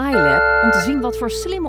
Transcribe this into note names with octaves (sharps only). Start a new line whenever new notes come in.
A4 D5 F5 A5 F6 F#6
A4